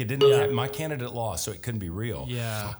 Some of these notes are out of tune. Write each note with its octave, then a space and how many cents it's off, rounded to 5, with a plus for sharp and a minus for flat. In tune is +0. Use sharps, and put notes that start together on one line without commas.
G#4 +10